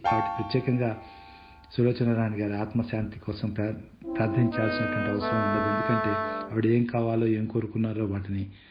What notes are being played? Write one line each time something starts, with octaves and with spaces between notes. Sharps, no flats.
F5 G5 A5 C#6
C4 C#4 E4
D2 B2 B3 D#4
A3
G2